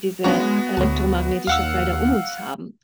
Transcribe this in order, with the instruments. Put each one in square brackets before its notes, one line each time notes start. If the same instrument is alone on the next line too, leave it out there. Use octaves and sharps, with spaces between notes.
[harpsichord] F#3 C#4 D4 [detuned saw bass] G#3 [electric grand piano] B3 F#4
[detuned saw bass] D2 [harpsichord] A2 A5
[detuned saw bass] D#2 [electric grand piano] F5 F#5 E6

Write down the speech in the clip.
diese elektromagnetische Felder um uns haben.